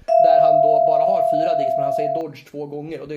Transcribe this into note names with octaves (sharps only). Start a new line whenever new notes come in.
E5 F5